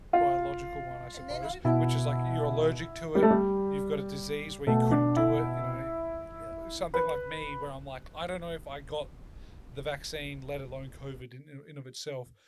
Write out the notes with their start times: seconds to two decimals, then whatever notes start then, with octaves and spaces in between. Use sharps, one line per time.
0.13 F4
1.64 B2 E4
3.15 G3
3.23 A3
3.30 G3
4.67 B2 A3
4.92 D4
5.16 E4
6.94 B4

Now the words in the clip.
biological one, I And they're not suppose, even- which is like you're allergic to it. You've got a disease where you couldn't do it. You know, Yeah. something like me where I'm like, I don't know if I got the vaccine, let alone COVID in, in of itself,